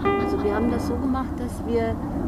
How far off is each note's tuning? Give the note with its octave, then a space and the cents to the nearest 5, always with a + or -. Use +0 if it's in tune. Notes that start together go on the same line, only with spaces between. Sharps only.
G4 +30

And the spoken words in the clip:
Also wir haben das so gemacht, dass wir